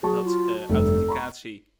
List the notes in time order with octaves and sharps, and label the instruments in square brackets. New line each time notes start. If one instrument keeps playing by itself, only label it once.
[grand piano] F#3 A5 C#6 [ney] G#4
[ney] F4
[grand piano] F1 G2 [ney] A4
[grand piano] A#5 B5 C#6